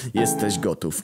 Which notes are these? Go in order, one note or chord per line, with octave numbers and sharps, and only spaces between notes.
C#3 E3 A3 G5
G5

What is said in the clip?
Jesteś gotów.